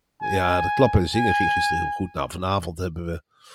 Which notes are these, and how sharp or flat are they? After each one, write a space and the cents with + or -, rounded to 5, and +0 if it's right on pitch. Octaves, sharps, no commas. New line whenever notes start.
G#5 +0
G#5 -15